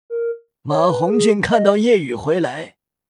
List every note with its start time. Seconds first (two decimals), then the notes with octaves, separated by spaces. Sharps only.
0.10 A#4
0.70 C#5
0.89 B4
1.10 G#4
1.50 D#5